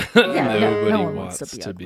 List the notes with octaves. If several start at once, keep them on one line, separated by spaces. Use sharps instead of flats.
F#3
F3
A2
G#3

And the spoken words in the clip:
Yeah, no- no nobody wants, wants to be to ugly.